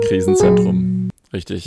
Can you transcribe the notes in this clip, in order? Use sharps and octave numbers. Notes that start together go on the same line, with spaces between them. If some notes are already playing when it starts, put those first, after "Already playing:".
Already playing: A#4
F#4
A#2 F#3 G#4